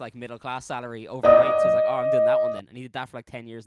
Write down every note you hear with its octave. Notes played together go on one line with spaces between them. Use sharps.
D5 D#5 D#6